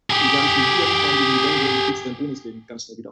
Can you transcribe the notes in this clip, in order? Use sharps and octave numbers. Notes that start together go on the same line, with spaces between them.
G4 G#4